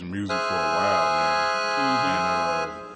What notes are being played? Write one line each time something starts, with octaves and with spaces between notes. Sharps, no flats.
G#4 C5 E5 G#5 F6 F#6